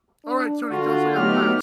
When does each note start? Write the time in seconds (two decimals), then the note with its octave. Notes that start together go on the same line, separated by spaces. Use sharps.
0.25 D4
0.71 D3 F4 F#4
1.15 F#3 A3 B3 D#4 G4 F6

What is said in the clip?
All right, Tony Johnson, I got pass.